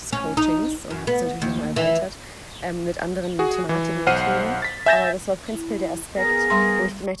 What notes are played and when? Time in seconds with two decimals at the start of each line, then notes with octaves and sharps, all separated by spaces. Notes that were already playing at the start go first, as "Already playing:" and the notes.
0.13 C#4
0.37 D#4
0.90 F#2
1.07 B3
1.42 D#2
1.76 E3
3.39 F#4 G#4
3.69 E3
4.06 B1 C5 F#5 F6 C7 D#7
4.62 A6 B6
4.86 E5 G#5 G6 A6 A#6 E7
5.51 E4
6.18 B3 G#4 A#4 A#6
6.50 G3 C6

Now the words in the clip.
des Coachings und habe es natürlich nochmal erweitert ähm, mit anderen Thematiken und Themen. Aber das war prinzipiell der Aspekt, wo ich gemerkt